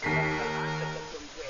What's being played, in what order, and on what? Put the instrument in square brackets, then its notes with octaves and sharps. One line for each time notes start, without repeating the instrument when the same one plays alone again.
[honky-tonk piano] D#2 B6 C7 [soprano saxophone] A#4